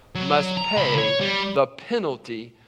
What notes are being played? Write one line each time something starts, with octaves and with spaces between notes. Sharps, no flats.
F#3
A#5
C#2 B5
C#5
G3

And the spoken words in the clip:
must pay the penalty